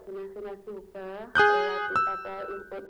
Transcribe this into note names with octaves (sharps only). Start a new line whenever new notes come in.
G#4 D#6 F#6 G6
E6